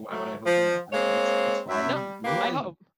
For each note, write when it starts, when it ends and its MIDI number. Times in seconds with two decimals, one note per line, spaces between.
0.11 0.34 54
0.11 0.34 57
0.45 0.78 53
0.93 1.60 56
0.93 1.60 58
0.93 1.60 60
0.93 1.60 73
1.69 1.94 42
1.69 1.94 76
1.94 2.14 55
2.24 2.47 38
2.24 2.47 58
2.24 2.47 67
2.24 2.47 71